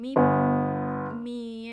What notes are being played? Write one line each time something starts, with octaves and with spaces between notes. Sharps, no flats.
G1 B3 G#5